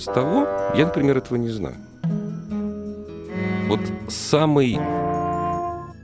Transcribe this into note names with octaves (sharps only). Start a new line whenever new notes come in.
G2
E3
G#2 F#3
F2 D3 F4